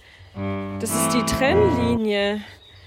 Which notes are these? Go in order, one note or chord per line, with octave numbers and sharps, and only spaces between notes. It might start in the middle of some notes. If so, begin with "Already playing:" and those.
G2
E3 A3 C4
F2 A#2